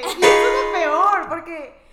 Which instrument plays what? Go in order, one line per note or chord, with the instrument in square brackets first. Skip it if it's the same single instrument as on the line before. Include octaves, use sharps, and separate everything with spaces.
[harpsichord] D#4 F4 G#4 B4 C#5 D#5